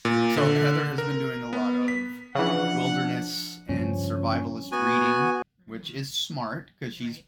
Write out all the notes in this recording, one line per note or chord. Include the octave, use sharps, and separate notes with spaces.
A#2
D3
A#4
B3
B6
C#3 E3 F3 D4 F#5
G2 C#3 F3 C#4
B3 F#4 G#5